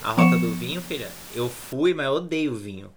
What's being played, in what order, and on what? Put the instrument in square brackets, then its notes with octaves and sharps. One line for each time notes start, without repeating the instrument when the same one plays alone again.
[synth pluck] F3 B3 C#6 C#7 E7